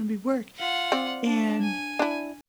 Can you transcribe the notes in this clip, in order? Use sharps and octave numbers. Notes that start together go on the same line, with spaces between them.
F4 F#5
C4 D5
D4
G#5
D4 E4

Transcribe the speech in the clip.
to be work. And